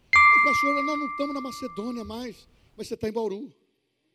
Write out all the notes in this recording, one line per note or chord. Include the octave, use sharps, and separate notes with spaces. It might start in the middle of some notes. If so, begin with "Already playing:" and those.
D6 C7